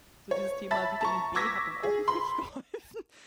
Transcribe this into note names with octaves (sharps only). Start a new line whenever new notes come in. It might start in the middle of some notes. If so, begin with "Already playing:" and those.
C#5
E5 A5 B5 A6
A5 A#5 C#6
C#6 D6 E6 G#6 A#6 B6
G#4
B5 C6